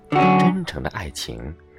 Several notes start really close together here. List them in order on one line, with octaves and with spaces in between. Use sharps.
D3 F#4 C#4 F#3